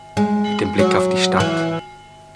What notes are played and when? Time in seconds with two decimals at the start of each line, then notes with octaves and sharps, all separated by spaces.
0.17 G#3
0.79 F#3
1.40 E3